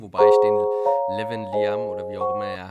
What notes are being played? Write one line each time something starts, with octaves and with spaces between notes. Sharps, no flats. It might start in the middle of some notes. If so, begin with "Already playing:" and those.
G#4 C5 F#5 A#5 C#6
C#5 F5 A#5
G#4 C5 D#5 G#5
C5 F#5 C#6